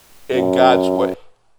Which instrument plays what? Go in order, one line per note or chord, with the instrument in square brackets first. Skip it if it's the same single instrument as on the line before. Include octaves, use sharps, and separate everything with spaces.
[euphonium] F#2